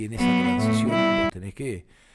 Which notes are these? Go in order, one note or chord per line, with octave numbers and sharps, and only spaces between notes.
F#3 B3
A2 A3
G3 E4